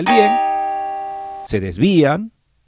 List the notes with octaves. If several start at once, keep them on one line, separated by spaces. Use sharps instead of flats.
D#4 G4 C#5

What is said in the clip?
el bien, se desvían,